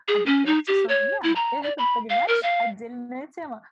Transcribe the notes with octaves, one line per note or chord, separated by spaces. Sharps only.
G#4
C#4
D#4
G4
C#5
E4
A#5
D5
B5
F5
A#4
F5